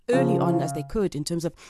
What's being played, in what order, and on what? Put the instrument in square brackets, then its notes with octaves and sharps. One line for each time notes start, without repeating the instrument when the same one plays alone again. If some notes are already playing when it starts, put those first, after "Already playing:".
[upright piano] C#3 [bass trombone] F3